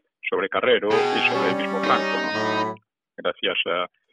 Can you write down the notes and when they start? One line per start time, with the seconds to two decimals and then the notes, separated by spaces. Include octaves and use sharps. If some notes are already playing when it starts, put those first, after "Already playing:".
0.91 B2 G#4 G5
1.32 G3 C#4 D5
1.84 D#4
2.33 A2 F#3 B5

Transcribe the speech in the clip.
sobre Carrero y sobre el mismo Franco, ¿no? Gracias a...